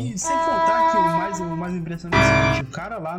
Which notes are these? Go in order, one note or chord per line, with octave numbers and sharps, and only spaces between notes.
E4
C2 G#2 D6 B6